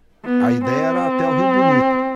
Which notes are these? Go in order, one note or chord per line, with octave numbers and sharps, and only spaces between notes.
B3
C4